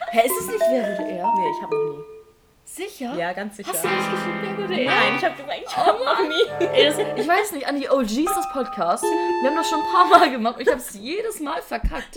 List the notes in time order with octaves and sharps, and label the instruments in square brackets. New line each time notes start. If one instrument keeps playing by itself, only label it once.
[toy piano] F5
F#4
C#4
E5
D#5
D#4
A#5
F4
A4
[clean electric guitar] E3 G3 G#3 C4
C#3 B3 G4
[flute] F6
[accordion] G#2 D3 [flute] D5
[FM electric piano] G5 D#6 E6
[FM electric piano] F4 G#4 [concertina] A5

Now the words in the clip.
Hä, ist es nicht Wer würde er? Nee, ich habe noch nie. Sicher? Ja, ganz sicher. Hast du mir nicht geschrieben, wer würde er? Nein, ich habe gesagt, ich Oh habe noch nie. Ey, das, ich weiß nicht, an die OGs des Podcasts. Wir haben das schon ein paar Mal gemacht und ich habe es jedes Mal verkackt.